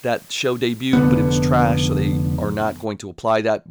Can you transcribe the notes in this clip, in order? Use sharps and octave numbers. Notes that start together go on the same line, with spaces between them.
F1 D3 B3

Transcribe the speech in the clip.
That show debuted, but it was trash, so they are not going to apply that.